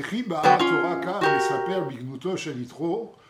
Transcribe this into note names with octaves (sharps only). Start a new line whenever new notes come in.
D3 F#3 B3 F#4 B4 G5
C#4 F4
F#4 G4 A#4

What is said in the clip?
Torah Kam, les saper Bignuto Yitro,